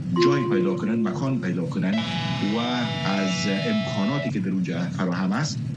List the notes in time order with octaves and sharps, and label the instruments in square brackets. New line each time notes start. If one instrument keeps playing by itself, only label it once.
[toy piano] F4 C6
[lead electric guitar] E5 G#5